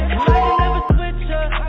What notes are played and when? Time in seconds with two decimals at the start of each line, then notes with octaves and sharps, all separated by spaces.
0.18 B5
0.26 A#4
0.34 F#5
0.41 C6